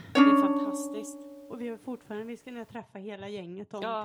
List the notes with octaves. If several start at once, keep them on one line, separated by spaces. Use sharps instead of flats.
C#4 D4 C#5